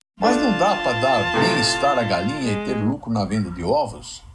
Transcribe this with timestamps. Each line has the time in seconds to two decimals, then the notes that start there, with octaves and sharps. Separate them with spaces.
0.23 A3 D4 F4 A5
1.34 A2 C3 A3
2.44 G#3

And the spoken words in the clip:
Mas não dá para dar bem-estar à galinha e ter lucro na venda de ovos?